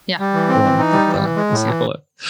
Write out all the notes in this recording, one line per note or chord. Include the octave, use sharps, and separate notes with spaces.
G3
E3
C4
E3
D#4
G3
E3
E3
G#3
A2
E3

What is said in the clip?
Jā. Labi, tad tā, tas Jā. ir paliek.